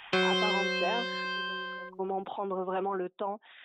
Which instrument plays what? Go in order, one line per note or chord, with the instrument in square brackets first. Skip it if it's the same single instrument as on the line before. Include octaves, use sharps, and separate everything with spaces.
[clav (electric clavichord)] F#3 [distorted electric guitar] C5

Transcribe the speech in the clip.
à part entière. Et donc, euh, comment prendre vraiment le temps